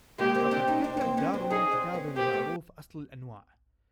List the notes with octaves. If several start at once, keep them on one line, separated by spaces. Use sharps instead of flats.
G#3 A#3 G4
A#3 C4
C4 D4
C#4 D#4
C4 D4
B3
A#3 C4
B3 C#4
C4 D4
C#4 D#4 G#4
C4 D4
B3 C#4
A#3 C4 G4
A3 B3